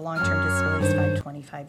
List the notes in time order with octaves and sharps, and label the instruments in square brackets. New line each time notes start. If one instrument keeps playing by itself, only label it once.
[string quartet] F#2 C#5 [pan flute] F6
[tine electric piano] G2 D#3 [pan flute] C5